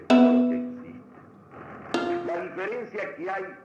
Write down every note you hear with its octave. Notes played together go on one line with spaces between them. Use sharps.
B3 B4 E5
F4